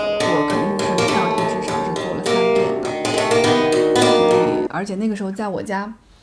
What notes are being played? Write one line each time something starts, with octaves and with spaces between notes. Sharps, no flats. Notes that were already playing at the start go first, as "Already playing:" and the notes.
Already playing: G#3
D3
D#2
D#2
A#3
D#2 A3
D#2
D#2
D#2
C3 A#3
D2
D#3
G#3
C3 A3
A#3
D#3 B3
D2
B3
D#3 A#3
D2